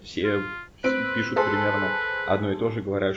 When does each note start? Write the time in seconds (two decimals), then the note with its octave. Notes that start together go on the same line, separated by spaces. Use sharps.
0.24 F4
0.84 C4 B4 D7
1.36 G#4 A4 B4 C5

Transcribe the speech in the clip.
все пишут примерно одно и то же, говорят,